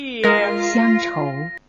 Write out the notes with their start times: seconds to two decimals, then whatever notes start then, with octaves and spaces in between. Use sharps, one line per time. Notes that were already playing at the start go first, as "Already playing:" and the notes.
0.24 G#3 F4 A#4 A#6